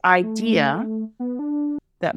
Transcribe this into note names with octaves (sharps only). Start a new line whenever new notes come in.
A3
B3
D4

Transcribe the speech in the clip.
idea that